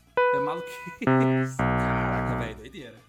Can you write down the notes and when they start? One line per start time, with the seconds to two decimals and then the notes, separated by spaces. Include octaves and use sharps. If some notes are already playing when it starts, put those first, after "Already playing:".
0.17 B4
1.07 C3
1.59 B1